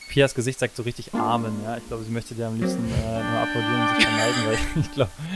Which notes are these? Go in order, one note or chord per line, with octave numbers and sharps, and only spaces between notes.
C#7
G#3 A#3 D4 F4
F#3 A#3 C4
D4 G5